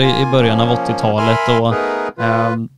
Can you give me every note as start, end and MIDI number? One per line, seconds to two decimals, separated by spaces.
0.01 0.34 58
0.01 0.34 65
0.01 0.34 80
0.38 1.11 53
0.38 1.11 58
0.38 1.11 61
1.18 1.58 70
1.18 1.58 76
1.18 1.58 80
1.18 1.58 83
1.18 1.58 84
1.18 1.58 89
1.71 2.08 57
1.71 2.08 59
1.71 2.08 63
1.71 2.08 68
1.71 2.08 70
1.71 2.08 71
2.18 2.54 65
2.18 2.54 71